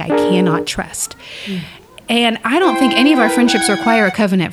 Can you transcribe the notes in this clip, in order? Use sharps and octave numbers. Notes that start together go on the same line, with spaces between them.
D4 G#4 A#4
E4 C5 G5 C6
A#4 B4 G5
F#5 G5 G#6
F#5